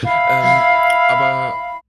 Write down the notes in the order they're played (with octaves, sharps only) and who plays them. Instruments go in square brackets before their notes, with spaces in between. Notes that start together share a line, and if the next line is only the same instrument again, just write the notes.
[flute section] E4 F5 B5